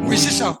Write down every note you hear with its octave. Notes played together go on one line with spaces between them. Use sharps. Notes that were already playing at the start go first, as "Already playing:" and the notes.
Already playing: F#2 E3 G3
G4